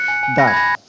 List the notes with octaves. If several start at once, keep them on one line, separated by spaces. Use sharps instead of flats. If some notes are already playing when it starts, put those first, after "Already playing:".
Already playing: F#6 C#7
G#5
G#5
B5 A#6
G#6
B5 A#6